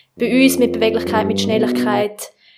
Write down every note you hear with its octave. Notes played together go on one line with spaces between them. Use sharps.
F2
G2
B2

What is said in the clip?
bei uns mit Beweglichkeit, mit Schnelligkeit,